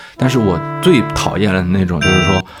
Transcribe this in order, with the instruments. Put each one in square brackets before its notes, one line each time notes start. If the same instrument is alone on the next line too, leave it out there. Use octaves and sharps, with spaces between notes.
[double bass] D3 [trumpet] E4
[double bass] E2 D#3 [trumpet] E5 [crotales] G6 D7 F7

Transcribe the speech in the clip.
但是我最讨厌的那种，就是说